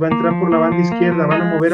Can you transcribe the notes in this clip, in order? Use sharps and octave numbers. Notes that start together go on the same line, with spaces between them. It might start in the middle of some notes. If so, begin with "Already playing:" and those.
A#3
F3
A#3
F3
A#3
F3
G#3 D#4 D#5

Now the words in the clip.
va a entrar por la banda izquierda, van a mover